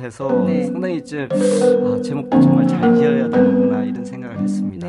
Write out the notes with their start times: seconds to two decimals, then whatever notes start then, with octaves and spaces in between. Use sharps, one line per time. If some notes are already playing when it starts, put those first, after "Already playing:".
0.21 C5
0.29 F#3 A#3 B3 C#4 B4
1.30 D#3 G3 B3 D4 C5
1.41 B4
1.51 A#4
1.61 B3 B4
2.32 D3 F3 A#3 C4 D4 C5
2.83 A#3 A#4
3.33 G3 B3 C4 B4
4.35 D#3 G3 B3 D4